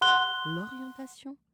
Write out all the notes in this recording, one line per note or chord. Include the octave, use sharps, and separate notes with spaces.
F#5 C6 F#6 G7